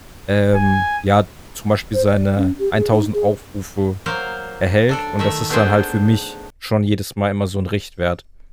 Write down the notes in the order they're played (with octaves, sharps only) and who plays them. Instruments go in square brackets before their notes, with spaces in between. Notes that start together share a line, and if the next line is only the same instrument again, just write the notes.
[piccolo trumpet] G#5
[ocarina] C5
D5
C#4
G4
G#4
D#4
G#4
[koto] F#3 A#3 A#4 C5 F5
D4 A4 D5
D#3 A3 E5
A3 B3 D4 D#4 G#4 C5